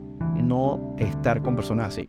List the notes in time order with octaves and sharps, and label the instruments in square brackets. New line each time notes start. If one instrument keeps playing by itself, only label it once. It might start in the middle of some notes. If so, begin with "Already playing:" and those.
Already playing: [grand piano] D2 C3 G3 D4 G4
[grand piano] D2 [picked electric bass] E3
[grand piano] C3 G3 D4 G4
[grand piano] D2 [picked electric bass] D3
[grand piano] C3 G3 D4 G4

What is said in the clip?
no estar con personas así.